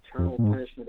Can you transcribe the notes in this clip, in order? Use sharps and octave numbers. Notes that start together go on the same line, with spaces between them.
F2
A#2
G#2